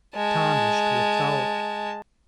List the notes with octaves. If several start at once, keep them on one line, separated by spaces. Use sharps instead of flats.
G#3 A5